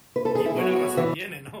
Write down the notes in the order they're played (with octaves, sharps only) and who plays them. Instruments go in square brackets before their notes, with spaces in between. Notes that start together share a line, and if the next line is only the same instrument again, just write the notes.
[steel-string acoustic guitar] B4
A4
G#4
E4
[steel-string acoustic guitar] F#3 [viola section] B3 F#4 C#5
[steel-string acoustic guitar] E3